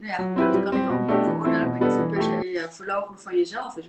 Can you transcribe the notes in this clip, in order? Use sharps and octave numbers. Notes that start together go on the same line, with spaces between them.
F#3
C4 E4 G4 B4
G3
C4 G4
B2
A3 D4 G4
E3
A3 C4 E4
B2
G3 B3 D4 A4
E3
A3 E4 G4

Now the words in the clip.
Nou ja, goed, dat kan ik ook niet over oordelen. Ik weet niet of het per se uh, verloochenen van jezelf is.